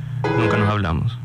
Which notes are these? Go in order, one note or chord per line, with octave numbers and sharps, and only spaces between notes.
E3 G#4 B4
G#3